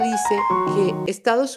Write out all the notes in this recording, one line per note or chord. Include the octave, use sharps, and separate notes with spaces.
F#5
G#5
A#5
C6
F#3 C#6
D#3
F#3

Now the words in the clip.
dice que Estados